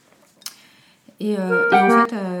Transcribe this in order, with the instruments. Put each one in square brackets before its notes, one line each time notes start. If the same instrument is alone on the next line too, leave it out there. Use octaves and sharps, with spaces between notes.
[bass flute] A#4
[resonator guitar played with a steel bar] G4 F#5 G5
[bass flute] A#3